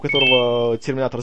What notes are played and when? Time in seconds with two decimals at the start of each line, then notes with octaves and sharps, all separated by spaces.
0.09 C#7
0.15 G7
0.21 E7
0.27 G7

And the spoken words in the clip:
которого Терминатор